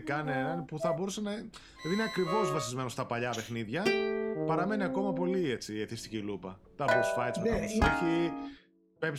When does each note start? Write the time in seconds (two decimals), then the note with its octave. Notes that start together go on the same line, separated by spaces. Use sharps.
0.01 D#4
0.23 C4
0.81 E5
1.79 C6 B6
2.27 F#4 C#5 D#5
3.86 A3 G4 G5
4.35 D#3
4.69 C4
6.88 G3 B4 D#5 E5
7.52 G#3
7.82 D#3 A#3 C#4 E4 G#4